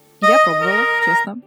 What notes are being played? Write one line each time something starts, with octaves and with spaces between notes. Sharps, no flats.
D#5
A#4
A#5